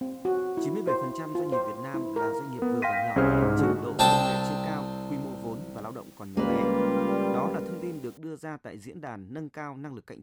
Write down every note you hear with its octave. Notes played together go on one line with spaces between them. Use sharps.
C4
F#4
E4
C5
F4
C5
E4
A#4
B3 A#4
F5 G5 C6 A#6 B6 D#7
C2 C#4 G#4 C5 F6
G#2
D3 G#3 F#4
C2 C4 G5 A5
C#2 G3 A#3 F4 B4